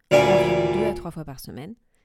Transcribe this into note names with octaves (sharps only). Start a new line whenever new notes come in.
D2 A#2 G3 G#5